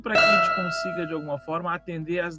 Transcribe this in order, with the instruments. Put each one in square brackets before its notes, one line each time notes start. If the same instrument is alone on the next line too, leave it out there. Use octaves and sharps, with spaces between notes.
[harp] E5 F6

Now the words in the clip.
para que a gente consiga, de alguma forma, atender às